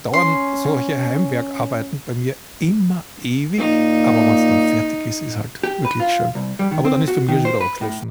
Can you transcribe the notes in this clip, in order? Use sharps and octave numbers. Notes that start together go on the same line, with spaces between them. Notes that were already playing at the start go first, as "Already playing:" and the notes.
C#4 C6
A#2 D#4
G4
B4
F4
C2
G3
D#3
C4
F#4
D#3
C5
B4
A2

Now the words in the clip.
dauern solche Heimwerkarbeiten bei mir immer ewig aber wenn es dann fertig ist, ist halt wirklich schön. Aber dann ist für mich schon wieder abgeschlossen.